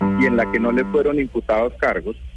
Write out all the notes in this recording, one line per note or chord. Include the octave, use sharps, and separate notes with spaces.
G2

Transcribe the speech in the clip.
y en la que no le fueron imputados cargos.